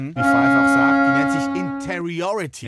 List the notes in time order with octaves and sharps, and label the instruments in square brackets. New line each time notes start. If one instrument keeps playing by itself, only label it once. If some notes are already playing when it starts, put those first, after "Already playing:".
[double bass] C#4 [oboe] F5